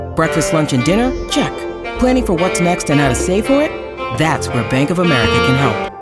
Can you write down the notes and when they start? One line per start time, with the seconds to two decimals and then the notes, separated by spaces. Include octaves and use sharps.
0.24 D3 G3
0.78 D4
1.30 C3 E3 A3 G4
1.85 A#3
2.37 A2 G3 A3
2.90 A#3
3.44 A2 G3 C4
3.98 C4
4.50 A#2 F3 A3
5.04 A#3
5.57 A2 G3